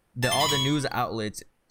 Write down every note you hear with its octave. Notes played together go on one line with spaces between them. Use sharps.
A5
C6
B5
C#6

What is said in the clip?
the all the news outlets,